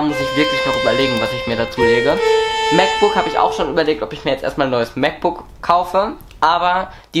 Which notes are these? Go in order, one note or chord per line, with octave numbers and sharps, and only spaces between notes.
C5
A#4
A4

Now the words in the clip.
muss ich wirklich noch überlegen, was ich mir dazu lege. MacBook habe ich auch schon überlegt, ob ich mir jetzt erstmal ein neues MacBook kaufe. Aber die